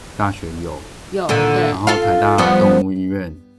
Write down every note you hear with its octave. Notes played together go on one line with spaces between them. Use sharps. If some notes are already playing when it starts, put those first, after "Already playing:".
A#2 D3 D#3
F4 A4 F5
F3 G3 B3